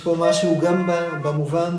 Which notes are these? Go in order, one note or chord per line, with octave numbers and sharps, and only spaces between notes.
D#5
D#5
F4
C#6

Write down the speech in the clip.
פה משהו גם במובן